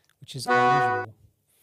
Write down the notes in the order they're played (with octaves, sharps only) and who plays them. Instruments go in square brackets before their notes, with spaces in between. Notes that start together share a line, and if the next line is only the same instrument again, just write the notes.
[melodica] B3 F#4 B4